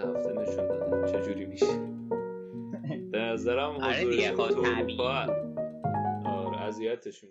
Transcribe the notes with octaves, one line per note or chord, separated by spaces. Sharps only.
B3 B4
D5
B4
D5
F#2 B4
D5
B4
D5
F#2
B4
D5
B4
D4
G#4
A#2 A#4
F#3 A#4
A#2
F#3
F2
F2
F#3 G#4
A#4
G#4
G#4
F2 A#4
B4
D#3
D5
A#3
D#5
G#2 F5
G#5
F#5
A#3 G#5
A#5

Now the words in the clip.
هفته نشون دادن؟ چه جوری میشه؟ به نظرم آره حضورشون خب تو اروپا آره اذیتشون